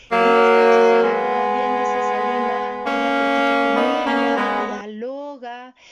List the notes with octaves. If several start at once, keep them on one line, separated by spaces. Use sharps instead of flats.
F#3 A#3
G#3 B3
A#3 C#4
B3 D#4
A#3 C#4
G#3 B3